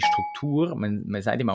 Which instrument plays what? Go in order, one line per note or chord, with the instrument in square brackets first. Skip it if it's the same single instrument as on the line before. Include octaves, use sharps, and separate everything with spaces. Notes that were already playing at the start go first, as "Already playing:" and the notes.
[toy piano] G#5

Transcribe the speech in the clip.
Struktur, man, man sagt immer